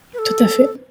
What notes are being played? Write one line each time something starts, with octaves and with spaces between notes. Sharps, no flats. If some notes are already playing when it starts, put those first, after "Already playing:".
B4
A4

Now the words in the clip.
Tout à fait.